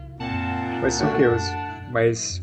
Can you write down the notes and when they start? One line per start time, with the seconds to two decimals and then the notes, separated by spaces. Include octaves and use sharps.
0.20 A#2 C4 F#5 A5
1.01 A3 D4 F#4